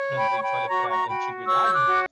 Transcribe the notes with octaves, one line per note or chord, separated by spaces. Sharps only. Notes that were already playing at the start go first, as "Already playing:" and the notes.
Already playing: C#5
G5 B5
C#5
C#6
G5 B5
F#4 A#5 C#6
D6
A#5 C#6
F#4 G5 B5
C#5 C#6 E6
G6
D6 F#6
F#4